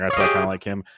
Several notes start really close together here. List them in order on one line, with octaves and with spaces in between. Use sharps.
C#5 F5 D#5 G4 G#4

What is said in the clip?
That's why I kind of like him.